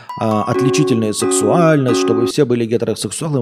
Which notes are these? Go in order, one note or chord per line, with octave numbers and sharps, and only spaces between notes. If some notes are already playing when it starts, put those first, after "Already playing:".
B5
C#6
C#4 F#4
C#4 F#4 D#6
C#4 F#4 D#6